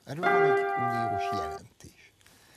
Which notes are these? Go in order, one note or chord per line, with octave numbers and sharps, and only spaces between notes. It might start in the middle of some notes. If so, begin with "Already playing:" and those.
G4 F5